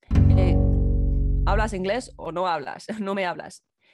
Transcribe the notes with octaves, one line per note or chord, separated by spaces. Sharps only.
F#1 C#2